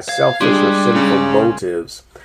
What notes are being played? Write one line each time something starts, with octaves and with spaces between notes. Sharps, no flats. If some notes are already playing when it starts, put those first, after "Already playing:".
F5 G#6
G3 G#3 D4 G4 C6
C#3